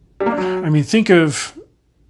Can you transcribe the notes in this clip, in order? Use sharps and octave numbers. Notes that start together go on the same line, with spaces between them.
G3
A#3
D4
F#3